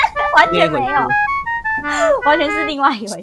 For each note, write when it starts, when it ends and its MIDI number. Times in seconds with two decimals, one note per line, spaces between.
0.16 0.31 74
0.39 0.69 76
0.87 1.02 67
1.10 1.26 80
1.27 1.40 85
1.46 1.58 82
1.65 1.78 81
1.83 2.07 62
2.22 2.41 71
2.47 2.67 68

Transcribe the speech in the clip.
完全没有，完全是另外一回事。